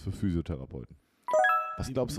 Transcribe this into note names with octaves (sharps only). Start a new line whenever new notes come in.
B5
D#5
F#5
G#6
E6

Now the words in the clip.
für Physiotherapeuten. Was glaubst